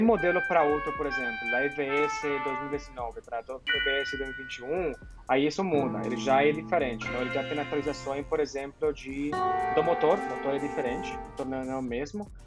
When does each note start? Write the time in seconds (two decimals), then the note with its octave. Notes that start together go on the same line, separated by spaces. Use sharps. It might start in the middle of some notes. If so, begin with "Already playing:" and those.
0.17 G5
0.59 C#5
1.10 G5
1.90 A4
2.23 D4
3.67 F#6 A#6 B6 D7 F#7
5.74 B2 E3 A3
7.01 C4 F4 C5 F6 C7
9.32 A3 A#3 F#4 G4
10.14 C4